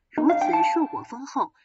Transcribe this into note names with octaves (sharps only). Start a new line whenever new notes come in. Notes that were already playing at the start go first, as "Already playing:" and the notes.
D#4
F5
G5
A5